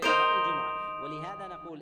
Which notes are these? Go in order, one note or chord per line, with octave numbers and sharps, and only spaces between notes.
D#4 A#4 C5 D#6 D7 F7